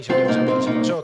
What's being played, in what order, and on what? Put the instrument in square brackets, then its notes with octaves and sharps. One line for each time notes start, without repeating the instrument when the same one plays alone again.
[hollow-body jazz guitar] C2 C4 F4
A#3 D#4
C2
C4
C2
A#3 D#4